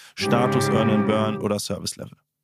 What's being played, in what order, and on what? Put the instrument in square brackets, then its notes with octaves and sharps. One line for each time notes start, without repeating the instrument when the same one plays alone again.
[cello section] G#2 C#3 [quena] G4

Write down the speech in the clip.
Status, Earn and Burn oder Service Level.